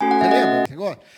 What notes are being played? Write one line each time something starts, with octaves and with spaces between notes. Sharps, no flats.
A3 C#4 F#4 A4 G#5
F#5
E5
D#5 F#5